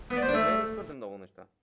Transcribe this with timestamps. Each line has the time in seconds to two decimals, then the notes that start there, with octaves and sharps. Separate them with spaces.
0.10 B3
0.16 D5
0.22 C5
0.28 D4
0.34 A3